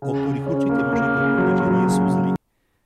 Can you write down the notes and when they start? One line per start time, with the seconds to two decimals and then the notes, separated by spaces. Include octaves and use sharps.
0.02 C#3
0.25 C#3
0.47 C#4
0.69 A#3
0.93 A#3
1.15 C#3
1.38 F#3
1.60 F#3
1.83 C#3
2.05 C#3